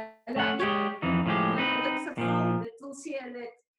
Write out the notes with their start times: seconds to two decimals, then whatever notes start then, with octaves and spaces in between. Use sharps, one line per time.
0.36 A3 C#4 F#5
0.60 G#3 G4 C#5
1.02 F2 E3 D#4
1.26 A2 F3 G#3 G4
1.57 C4 D#4 B4
2.18 A#2 F3